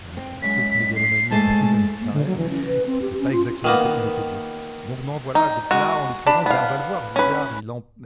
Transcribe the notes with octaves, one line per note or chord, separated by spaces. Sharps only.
C4
F#2 G#3 B6
C7
G#2 G#3 A3 A5
A#3
D3
F#3
E3
C#4
B4
C4
G4
C#4
F4
D#3 A#3 B3
D#4
G#3 F#4
D4 B5
B3 F5
C#4 B4